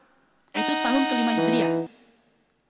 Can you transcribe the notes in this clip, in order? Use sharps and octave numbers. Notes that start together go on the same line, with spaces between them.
D#4 F#5
E3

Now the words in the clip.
Itu tahun kelima Hijriah.